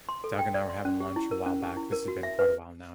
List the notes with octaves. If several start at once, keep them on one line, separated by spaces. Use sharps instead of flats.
C6
A4
G5
D5
C6
C#4
G4
E4
A#4
C#4
G4
E4
A#4
F#4
E5
B4